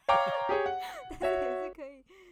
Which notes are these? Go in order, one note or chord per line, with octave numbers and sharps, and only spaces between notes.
C#5 F5 G5 A#5 D6
G4 G#4 C#5
F#5
F#4 C#5 E5